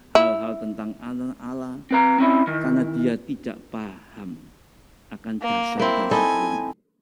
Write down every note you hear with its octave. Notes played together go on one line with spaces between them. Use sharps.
E4
C4 B4 A#5
C4 C#4 E4
D#3 E3
A#3
A#3 C4 E4
D#4 E4 A4 G#5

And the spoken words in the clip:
hal-hal tentang anak Allah, karena dia tidak paham akan dasar-dasar firman.